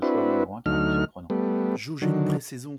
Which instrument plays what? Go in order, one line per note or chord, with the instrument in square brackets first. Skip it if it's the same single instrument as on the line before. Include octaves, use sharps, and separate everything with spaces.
[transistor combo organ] C4 D4 E4 F#4 B4
D2 F#3 A3 D#4 F6
G3 A3 B3
D3 D#3 F#3